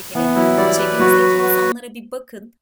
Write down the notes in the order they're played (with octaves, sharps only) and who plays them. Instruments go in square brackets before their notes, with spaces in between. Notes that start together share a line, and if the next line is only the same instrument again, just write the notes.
[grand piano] E3 [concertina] B3
[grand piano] F#3 [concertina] E4
[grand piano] G3 [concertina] D5
[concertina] B4
[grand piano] F#3 [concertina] F#4
[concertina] B4
F#4